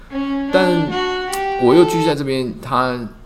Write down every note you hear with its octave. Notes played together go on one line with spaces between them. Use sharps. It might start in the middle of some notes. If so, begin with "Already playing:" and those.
C#4
D4
F#4
G4
A4